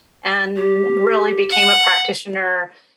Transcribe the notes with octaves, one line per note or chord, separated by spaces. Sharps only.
G4
F#5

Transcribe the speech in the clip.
and really became a practitioner,